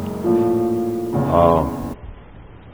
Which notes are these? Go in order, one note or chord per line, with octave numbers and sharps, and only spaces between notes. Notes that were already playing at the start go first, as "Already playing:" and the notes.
Already playing: F#1 F#2 G#3
A#1 A2 F3
F#1 E2 C#3